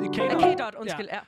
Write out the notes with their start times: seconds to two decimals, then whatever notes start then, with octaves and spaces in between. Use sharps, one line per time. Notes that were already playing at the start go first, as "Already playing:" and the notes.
Already playing: D3 G3 D4 F#4
0.20 C5
0.32 E4
0.43 F#4